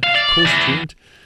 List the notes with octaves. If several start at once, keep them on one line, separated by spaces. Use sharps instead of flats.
F5
D5
E2